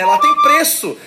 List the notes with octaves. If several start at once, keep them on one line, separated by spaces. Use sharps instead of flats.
A#5
D6
D6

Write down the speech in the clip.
ela tem preço.